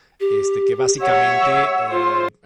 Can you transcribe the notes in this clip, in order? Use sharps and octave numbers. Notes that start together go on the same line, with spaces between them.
G4
C#5 E5 F#5
F4 C5